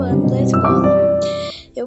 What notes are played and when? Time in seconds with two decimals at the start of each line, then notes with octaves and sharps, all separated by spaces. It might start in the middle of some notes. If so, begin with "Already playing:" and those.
Already playing: F#2
0.09 D3 G3 C4
0.24 B2
0.39 G3 C4
0.54 F#2 E6
0.65 D6
0.69 E3 G3 C4
0.84 D5